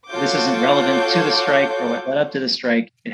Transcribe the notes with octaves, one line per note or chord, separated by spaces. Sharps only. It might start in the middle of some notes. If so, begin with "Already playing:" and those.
F4 F#4 A4 C#5 D6 G6